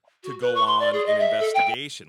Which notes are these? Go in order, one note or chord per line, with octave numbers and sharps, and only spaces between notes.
F#4
B4
C#6
C6
D5
G#4
D#5
E5
A4
G5